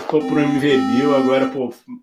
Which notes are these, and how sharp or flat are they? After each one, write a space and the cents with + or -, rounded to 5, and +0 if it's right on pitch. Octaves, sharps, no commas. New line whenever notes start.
C4 -5
C4 +10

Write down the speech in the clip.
Se for pro MV Bill, agora, pô,